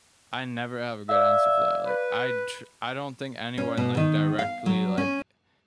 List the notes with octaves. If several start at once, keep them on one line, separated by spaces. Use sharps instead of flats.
D5 E5 F5
B4
C#4
B2
D#3
F5
F#3
C#4